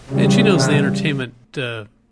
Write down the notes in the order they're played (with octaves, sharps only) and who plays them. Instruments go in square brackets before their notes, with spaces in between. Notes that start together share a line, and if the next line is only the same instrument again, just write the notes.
[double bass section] C#3 E3 G3